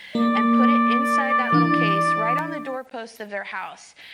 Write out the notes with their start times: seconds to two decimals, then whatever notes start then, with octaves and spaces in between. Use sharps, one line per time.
0.15 A#3 D5
1.52 E3 D4